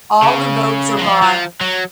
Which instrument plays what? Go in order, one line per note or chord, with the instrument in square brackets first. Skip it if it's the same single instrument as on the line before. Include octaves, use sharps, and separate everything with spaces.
[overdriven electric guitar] C#3
F#3
F3
F3
F#3